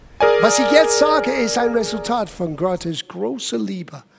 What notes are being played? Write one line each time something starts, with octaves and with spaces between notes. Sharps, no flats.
G#4 A#4 D5 G#5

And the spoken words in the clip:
Was ich jetzt sage, ist ein Resultat von Gottes großer Liebe